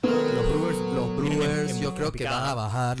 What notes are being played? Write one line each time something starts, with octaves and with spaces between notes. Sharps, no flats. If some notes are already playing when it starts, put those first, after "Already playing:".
D#3 F#3 G#3 B3 A4 B4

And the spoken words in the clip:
Los Brewers, Los en- Brewers en- yo en creo que van a bajar.